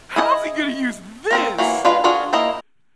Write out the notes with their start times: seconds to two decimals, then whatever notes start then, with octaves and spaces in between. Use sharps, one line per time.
0.16 E4 G#4 D#5
1.31 A#3 C4 A#4
1.58 E3 F#3 A#3
1.85 G#3 D4 F4 B4 F5
2.04 D4 F4 F#4 G#4 A#4
2.33 A#3 E4 A#4 D#5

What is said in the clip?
how's he going to use this?